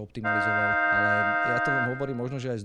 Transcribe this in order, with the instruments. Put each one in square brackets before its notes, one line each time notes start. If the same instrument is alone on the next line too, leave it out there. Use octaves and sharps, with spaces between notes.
[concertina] D#4 C5 F5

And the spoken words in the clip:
optimalizoval, ale ja to hovorím možno, že aj